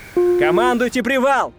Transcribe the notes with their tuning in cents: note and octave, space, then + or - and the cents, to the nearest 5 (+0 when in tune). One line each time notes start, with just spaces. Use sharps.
F4 +25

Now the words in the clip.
Командуйте привал!